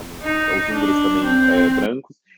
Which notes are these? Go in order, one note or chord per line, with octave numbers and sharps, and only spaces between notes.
D#4
D4
C4